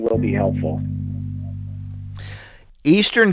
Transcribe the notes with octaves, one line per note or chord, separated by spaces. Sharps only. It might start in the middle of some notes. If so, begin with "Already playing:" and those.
G1 D3 G#3 B3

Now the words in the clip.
will be helpful. Eastern